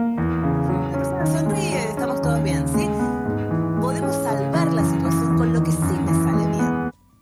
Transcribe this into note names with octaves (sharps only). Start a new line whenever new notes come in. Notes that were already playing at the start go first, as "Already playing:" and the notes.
Already playing: A#3
E2
C#3
F#3
C#4
D#3
G#3
F#3
C#4
D#2
C#3
G#3
B3
G#2
E3
G#3
C#4
C#3
E3
F#2
E3
E2
D#3
F#2
E3
G#3
B3